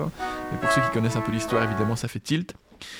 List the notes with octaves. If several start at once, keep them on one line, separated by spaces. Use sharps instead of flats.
B3 D#4 F#4 D#5 F#5
A3 C#4 E4 C#5 E5
A3 E4
A3 C#4 F#4 B4 D#5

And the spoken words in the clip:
hein. Mais pour ceux qui connaissent un peu l'histoire, évidemment, ça fait tilt.